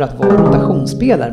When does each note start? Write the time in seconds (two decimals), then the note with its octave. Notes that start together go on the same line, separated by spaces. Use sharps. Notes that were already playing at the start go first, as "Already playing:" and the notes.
0.23 G3
0.30 G#3
0.38 E3
0.46 C#3